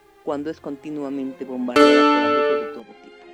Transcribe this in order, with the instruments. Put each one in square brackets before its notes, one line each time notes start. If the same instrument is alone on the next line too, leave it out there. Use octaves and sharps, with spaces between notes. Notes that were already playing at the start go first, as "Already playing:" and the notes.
[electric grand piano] D4 A4